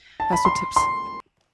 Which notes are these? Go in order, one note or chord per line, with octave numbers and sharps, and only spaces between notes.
A5
B5
C6
C6